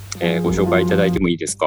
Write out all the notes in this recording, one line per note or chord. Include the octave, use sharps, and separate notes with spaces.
F3 G#4
F#2
F3 F4
F3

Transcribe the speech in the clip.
えー、ご紹介いただいてもいいですか？